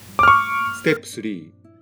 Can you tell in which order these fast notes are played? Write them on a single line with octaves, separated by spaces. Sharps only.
D6 F6 C#6